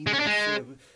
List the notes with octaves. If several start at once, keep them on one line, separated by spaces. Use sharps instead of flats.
G#3
C#4
D4
G#3